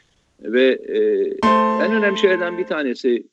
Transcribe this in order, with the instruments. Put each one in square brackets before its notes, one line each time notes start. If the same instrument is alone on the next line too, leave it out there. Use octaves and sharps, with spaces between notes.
[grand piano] A3 [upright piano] C5 C6